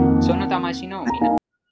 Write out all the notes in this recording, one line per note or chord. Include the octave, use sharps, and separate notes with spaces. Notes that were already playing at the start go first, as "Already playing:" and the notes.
Already playing: F2 D#3 A#3 F#5
A#5
A#3 D#4 F5 G#5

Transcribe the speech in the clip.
その魂の皆。